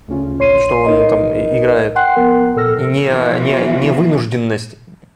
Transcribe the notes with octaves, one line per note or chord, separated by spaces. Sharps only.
D2 C#3 C#4 F4
A#1 A#2 C#5 C6 C7 D#7
B1 D#4 A#4 B4 D#5
F#5 G5 C6 F#6 C7
A1 F3 B3 A#4
A#2 A4 E6 F6 A#6
B2 E3 F3 A#3 F4 F#4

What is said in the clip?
что он там играет и не, не, не вынужденность